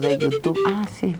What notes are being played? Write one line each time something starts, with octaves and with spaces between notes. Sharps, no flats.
A#4
C#5
A#4
A4
F4
G4